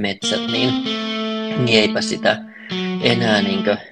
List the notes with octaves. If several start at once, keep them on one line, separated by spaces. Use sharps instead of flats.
A#3
A#3
C4
A3
F#3
F#3
A#3
A3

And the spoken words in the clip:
metsät, niin, niin eipä sitä enää niin